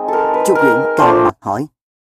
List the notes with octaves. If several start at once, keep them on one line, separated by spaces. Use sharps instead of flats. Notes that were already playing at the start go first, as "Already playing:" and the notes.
Already playing: G#3 C4 D#4
A4 A#4
B4
A#4
A3 D4 F4 C5